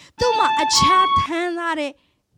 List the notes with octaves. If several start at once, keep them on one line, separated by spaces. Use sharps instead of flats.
A5
C#6